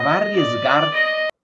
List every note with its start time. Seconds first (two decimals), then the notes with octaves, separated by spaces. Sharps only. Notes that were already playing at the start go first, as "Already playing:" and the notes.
Already playing: D#5
0.36 D5
0.94 D#5